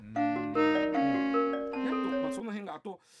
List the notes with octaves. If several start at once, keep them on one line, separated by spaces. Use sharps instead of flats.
D4 F5
F#4
D#4 A#4
D5
C#4 F5
F#4
A#4
D5
C4 A5
A4
C#5